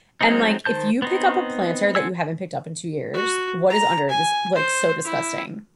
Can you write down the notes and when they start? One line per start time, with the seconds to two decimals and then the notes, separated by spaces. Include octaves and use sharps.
0.21 F#3 G#3 C4 D#4
0.65 D#3 C5 A5 G6
1.02 B3 C4 D#4
1.95 C4 A4 F#5 G#5 E6
3.13 F#4
3.70 A#5
4.09 G#5
4.55 C5
5.04 E4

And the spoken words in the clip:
And like if you pick up a planter that you haven't picked up in two years, what is under it is like so disgusting.